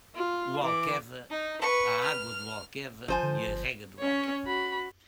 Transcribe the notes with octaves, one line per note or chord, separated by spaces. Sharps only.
F4
E3 D6
D#4
B4 C#6
F6
G1 F3 C5 G#5
D3
G1
C#4 C#5
F#4 B5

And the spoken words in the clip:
o Alqueva, a água do Alqueva e a rega do Alqueva.